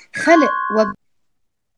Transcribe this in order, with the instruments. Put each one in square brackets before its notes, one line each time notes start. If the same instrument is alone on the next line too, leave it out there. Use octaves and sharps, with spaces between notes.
[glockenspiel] G#6
G6
F#6
C6
C#6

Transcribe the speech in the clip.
خلق وبيئات